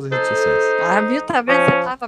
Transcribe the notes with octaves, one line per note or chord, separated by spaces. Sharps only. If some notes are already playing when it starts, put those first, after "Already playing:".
D#4 A4 C5
F3 C#4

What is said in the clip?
das redes sociais. Ah, viu? Tá vendo? Você tava